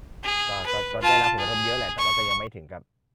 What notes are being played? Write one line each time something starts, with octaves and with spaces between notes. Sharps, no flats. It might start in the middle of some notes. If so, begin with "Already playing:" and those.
G#4
B4
F4 A5
G#4
C#6